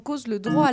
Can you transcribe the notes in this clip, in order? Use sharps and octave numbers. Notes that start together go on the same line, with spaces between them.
D3 F3 A#3 D#4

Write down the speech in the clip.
cause le droit à